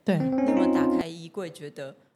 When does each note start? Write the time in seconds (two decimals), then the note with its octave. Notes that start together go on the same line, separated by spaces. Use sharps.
0.20 C4
0.33 C4
0.38 C#4
0.48 D#4
0.57 F4
0.75 F4